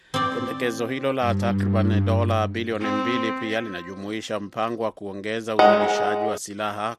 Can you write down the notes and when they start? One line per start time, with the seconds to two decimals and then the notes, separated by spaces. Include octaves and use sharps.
0.14 C4 D5
1.20 G2
2.81 C4
5.59 G#3 F#5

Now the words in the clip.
Pendekezo hilo la takriban dola bilioni mbili pia linajumuisha mpango wa kuongeza uzalishaji wa silaha